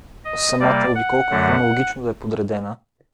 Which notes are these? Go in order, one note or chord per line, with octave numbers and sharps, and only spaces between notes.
D#5
C3 G3 A#3 D5
F#5
F#2 D3 F#3 A3